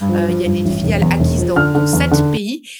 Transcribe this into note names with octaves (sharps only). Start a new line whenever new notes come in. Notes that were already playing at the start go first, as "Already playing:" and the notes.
Already playing: G2
F3
F3
G2
A1
E1
E2
E1
F3
D3 F6
D3
E2
D3